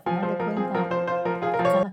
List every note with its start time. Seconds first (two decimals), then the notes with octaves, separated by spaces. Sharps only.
0.06 F3 G#5
0.23 F3 C5
0.40 F3 A#4
0.57 C4 G#4
0.74 F3 A#4
0.90 F3 C5
1.07 F4 C5
1.25 F3 A#4
1.42 F4 G#4
1.54 A#4
1.59 F3
1.65 C#5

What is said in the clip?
final de cuentas, cada